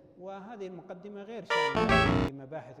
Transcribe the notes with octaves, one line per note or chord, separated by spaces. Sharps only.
A#4 D5 B5
A#1 A3
A1 E2 G4 C#5 E5
B1 F#2